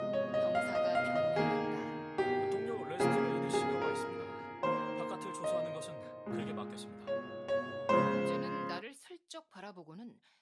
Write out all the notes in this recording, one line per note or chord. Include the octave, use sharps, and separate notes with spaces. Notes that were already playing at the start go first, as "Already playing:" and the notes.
Already playing: C3 F3 G#3 D#5
C#5
D#5
F5
D#5
F5
D#5
D#3 A#3 G#4
G4
C#3 F3 A#3 G#4
G#4
A#4
D#3 A#3 C5
D#5
A#2 G#3
C#5
C#5
C#3 F3 G#3 C5